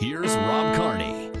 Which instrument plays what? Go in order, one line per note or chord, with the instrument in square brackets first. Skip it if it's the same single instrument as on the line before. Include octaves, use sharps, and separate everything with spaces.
[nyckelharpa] A3